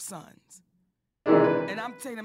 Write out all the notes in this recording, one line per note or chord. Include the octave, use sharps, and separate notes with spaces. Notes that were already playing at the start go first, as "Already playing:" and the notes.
C3 D#3 E3 G#3 D4
B4